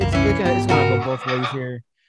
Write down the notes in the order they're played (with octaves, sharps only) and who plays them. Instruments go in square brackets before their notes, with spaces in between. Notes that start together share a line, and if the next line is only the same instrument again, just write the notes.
[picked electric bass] C2 F#2 [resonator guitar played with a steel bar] A#3
[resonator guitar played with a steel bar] E3 C#4
[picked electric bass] G#2 B3 [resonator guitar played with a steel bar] G4
[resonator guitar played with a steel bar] C#3 F#4 A#4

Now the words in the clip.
It's it's gonna it's gonna go both ways here.